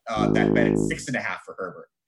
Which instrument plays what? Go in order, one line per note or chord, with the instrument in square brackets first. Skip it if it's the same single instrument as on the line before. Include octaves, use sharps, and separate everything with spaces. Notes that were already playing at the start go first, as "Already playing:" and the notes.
[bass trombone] G#1